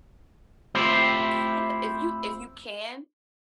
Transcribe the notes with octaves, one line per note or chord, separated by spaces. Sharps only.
A3 C4 E4 F4 G4 C5